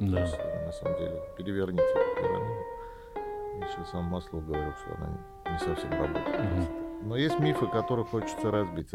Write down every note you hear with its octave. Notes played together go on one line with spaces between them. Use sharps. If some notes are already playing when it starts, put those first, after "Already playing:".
D#5
D#5
D5
C#5
C5
A#4
B4
B4
A#4
G#4
G4
G4
G4
F#4
E4
E4
F4
E4
D4
F4
E4
F4
F#4
F4
D#4
D#4
D#4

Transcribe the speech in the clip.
Да. То есть, на самом деле, переверните эту пирамиду. Еще сам Маслов говорил, что она не совсем работает. Угу. Это... Но есть мифы, которые хочется разбить.